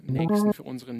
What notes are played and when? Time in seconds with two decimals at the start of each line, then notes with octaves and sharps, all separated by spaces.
0.09 C3
0.19 E3
0.29 G#3